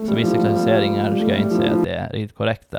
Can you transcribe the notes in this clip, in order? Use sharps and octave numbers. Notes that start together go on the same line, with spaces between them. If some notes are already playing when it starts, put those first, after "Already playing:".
Already playing: A3
G3
F3
G3
G3
G3
A3
G3
F3
F3